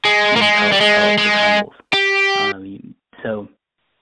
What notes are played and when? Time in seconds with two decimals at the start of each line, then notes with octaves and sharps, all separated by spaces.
0.05 G#3
0.36 A#3
0.42 G#3
0.72 G3
0.81 G#3
1.18 G#3
1.94 G4